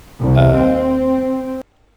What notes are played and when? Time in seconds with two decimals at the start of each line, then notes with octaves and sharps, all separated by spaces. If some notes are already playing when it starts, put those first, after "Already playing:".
0.20 C2
0.55 C4